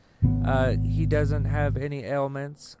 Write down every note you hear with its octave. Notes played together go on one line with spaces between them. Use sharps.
G#1 C#3 B3 C#4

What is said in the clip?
Uh, he doesn't have any ailments.